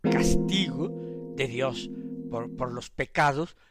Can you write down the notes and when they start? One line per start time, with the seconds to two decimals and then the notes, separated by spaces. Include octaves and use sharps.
0.04 E3 G#3 B3 C4 F4 A#4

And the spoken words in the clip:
castigo de Dios por, por los pecados